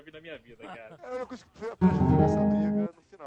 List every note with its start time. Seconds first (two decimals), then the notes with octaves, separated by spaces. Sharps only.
1.81 F#3
1.91 D3
2.00 C3
2.09 D#3
2.19 G#3